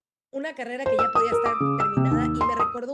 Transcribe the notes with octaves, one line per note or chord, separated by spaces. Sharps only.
C5
E6
D#6
A#4
D6
C#3
E6
C3
D#2
C6
D#6